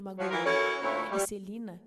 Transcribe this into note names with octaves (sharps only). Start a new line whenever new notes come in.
F3 F#3
E3 A#4
C#4 E4 F#4 A4 C#5
D2 A#2 A3 E4 F4 C#5
G3